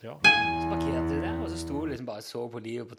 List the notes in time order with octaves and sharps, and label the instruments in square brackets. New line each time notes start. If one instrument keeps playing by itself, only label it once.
[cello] E2 [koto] G#5